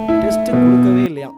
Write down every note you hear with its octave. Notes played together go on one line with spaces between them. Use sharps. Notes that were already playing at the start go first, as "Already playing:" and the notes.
Already playing: A3
E4
B2